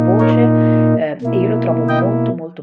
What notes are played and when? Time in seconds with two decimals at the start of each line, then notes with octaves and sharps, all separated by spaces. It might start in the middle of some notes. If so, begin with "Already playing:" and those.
Already playing: A#2 A#3 D#4
0.20 A#4 C#5
1.22 B2 A#3 E4
1.89 D#5 G5